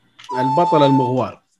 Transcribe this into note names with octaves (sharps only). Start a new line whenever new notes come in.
B5
A5